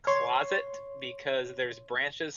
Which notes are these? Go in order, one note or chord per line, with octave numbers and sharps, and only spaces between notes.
C#5 C6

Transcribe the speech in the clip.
closet because there's branches